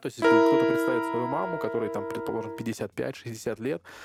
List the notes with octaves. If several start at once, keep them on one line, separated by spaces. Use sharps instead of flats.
E4 A#4